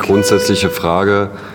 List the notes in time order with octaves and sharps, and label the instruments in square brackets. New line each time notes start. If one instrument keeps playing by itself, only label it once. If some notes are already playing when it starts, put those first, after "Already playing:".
[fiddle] B4